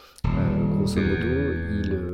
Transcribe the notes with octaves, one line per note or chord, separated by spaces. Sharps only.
D#1
E2